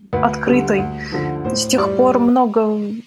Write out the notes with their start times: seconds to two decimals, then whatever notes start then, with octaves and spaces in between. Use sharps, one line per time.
0.13 D2 B4
0.46 D3 G3
0.79 D2
1.12 D3 F3
1.45 A2 C5
1.77 G3 D5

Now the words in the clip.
открытой. С тех пор много